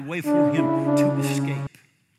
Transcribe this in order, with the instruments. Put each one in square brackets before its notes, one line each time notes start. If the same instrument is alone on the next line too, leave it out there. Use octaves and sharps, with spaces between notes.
[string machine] C#3 [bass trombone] D4
[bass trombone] E4
[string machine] C#3 [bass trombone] D4
[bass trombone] C#4